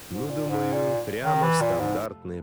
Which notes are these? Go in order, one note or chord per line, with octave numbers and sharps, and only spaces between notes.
G#2
A#2
G#2
A#2
D#3
E3
A#2
G#2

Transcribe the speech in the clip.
Ну, думаю, прямо в стандартные